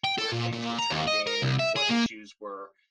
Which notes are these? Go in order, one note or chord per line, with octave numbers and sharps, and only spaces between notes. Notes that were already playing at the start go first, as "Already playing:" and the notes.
G5
A4
A#2
A#2
A#5
D#2
D#5
A#4
C2
E5
G#4
A#3